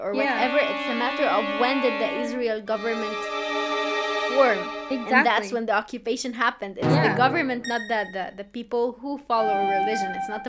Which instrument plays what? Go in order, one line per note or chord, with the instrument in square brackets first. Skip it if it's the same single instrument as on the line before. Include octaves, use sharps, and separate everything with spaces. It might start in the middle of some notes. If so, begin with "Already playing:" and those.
[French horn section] C#4 D4
[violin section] D4 G#4 D#5 D6 E6
[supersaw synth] B2 D#3
A#6
[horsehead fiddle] G5